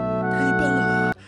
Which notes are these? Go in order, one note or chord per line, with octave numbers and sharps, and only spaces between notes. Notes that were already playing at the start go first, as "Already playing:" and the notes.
Already playing: B1 B2 F#3 A3 E5
F#5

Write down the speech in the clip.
太棒了！